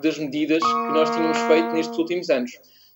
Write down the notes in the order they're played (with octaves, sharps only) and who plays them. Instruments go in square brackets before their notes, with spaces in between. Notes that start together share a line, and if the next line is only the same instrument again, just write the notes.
[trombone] A#3 [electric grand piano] C#6 D#6